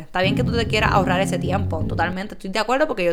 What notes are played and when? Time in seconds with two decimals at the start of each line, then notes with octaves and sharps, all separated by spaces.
0.23 C3 F3 B3 C#4
0.39 C#2 F#2 C3
0.77 G#1 D2 G2
0.96 C#3 F3 C4
1.45 F#2
1.81 A1 G2 A3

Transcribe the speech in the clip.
Está bien que tú te quieras ahorrar ese tiempo, totalmente, estoy de acuerdo porque yo